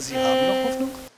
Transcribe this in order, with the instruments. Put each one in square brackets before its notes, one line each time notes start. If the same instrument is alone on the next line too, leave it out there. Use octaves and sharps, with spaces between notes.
[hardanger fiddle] C4